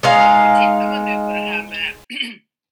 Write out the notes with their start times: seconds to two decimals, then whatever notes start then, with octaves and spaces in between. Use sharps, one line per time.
0.03 G#3 D#4 F5